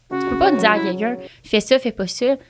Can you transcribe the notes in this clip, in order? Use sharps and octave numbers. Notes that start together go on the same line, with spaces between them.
C#3 F#4
C#3
C#5
F#3
E4